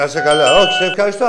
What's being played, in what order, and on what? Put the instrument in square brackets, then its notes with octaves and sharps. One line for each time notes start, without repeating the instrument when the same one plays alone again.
[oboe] F#5
[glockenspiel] G7
E7 F#7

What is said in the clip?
Να σε καλά. Όχι, σε ευχαριστώ.